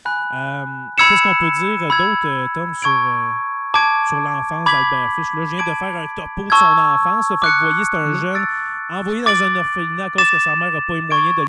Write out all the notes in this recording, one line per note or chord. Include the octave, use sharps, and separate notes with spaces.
G#5 B5 F#6
B5 E6 G#6 C#7 E7
B5 E6 G#6
A5 C#6 G#6 D7
A5 D6 G#6 D7
B5 D6 G#6 B6 F#7
A5 D6 G#6 D7 F#7
A5 C#6 E6 G#6
D6 F#6 C#7
E6 A6 D7
D6 A6 D7 F#7
D6 A6 E7
C#6 G#6 D7